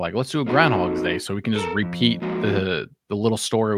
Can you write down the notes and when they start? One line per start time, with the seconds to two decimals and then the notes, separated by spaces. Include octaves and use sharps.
0.46 A#3 C4 D#4 F#4 A4
1.55 A4 A#4
1.83 F2
2.22 F3 G#3 A#3 F#4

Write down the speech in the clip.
like, "Let's do a Groundhog's Day," so we can just repeat the the little story